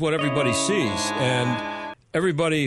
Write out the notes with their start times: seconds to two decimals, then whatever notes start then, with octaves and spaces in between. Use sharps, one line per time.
0.19 C#3 E4 C#5 D#5
0.82 G#2 G#3 D4 G#5